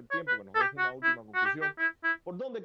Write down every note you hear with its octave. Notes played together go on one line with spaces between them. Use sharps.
C#5
B4
A4
G4
F#4
E4
F#4
G4
G4
E4
E4